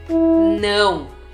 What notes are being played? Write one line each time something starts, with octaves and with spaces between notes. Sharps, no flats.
E4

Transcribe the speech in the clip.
Não!